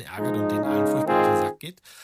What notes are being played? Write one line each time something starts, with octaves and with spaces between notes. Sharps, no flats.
F3 G#3 D#4
C#3 G#3 D#4
D#3 G#3 C4 F4 G#4